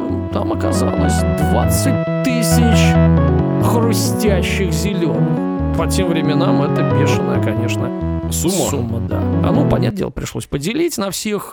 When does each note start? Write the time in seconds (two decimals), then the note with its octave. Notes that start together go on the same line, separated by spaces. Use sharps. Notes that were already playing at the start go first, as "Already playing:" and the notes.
Already playing: E4
0.09 F#2
0.31 F#2
0.53 F#2
0.64 C#5
0.75 F#3 D#5
0.89 E5
0.97 E2
1.04 F#5
1.18 F#3 E5
1.41 E2 F#5
1.62 G#2 E5
1.85 E3
2.07 E3
2.29 E3
2.51 E2 F#5
2.62 F#5
2.73 E3 E5
2.84 F#5
2.95 E2 E5
3.17 C#3 C#5
3.28 F#4
3.39 F#3 E4
3.60 A2 D#4
3.83 F#3 C#4
4.05 F#3 B3
4.27 D#2 A3
4.49 D#2
4.71 E3
4.93 E3
5.14 D#3 B3
5.37 F#3 C#4
5.59 D#2
5.81 D#2
6.03 F#3
6.25 C#3
6.46 F#3 C#4
6.62 G#4
6.69 C#3
6.76 D#5
6.90 G#2 B4
7.08 F#4
7.13 F#3 G#4
7.35 G#2 E4
7.56 G#2
7.79 F#3
8.01 E2
8.23 E2
8.45 F#3
8.67 F#2
8.89 F#2
9.11 F#2 D#4
9.22 B3
9.33 E3 C#4
9.43 C#4
9.55 B2 A3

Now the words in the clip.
там оказалось 20 тысяч хрустящих зеленых. По тем временам это бешеная, конечно, Сумма? Сумма, да. А, ну, понятное дело, пришлось поделить на всех.